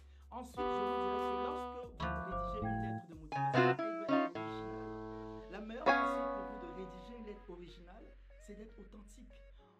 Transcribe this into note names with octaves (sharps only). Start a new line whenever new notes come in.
B3 G4
D2 F3 E4 C#6 D6 F#6
G1 C5 F5 D6
A2 F5 G5 G#6
C#3 G#5
C3 B3 C4 F4 F#4
E4
C#4 D#4 F4
A2
B3 C#4 C#5 F5 G#5